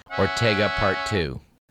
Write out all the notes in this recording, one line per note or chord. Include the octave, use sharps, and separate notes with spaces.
C#4 E5 F#5